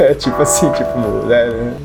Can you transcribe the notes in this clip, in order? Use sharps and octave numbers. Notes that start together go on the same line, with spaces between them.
G2 E3 F#4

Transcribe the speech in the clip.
É, tipo assim, tipo, né,